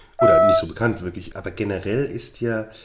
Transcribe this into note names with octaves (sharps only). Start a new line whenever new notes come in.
E5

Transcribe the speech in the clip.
oder nicht so bekannt wirklich, aber generell ist ja